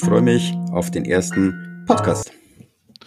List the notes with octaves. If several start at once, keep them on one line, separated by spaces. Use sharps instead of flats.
F3 A#3
F6 F#6 A#6 C7
G#2 C#4 A4 E6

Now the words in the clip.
freue mich auf den ersten Podcast.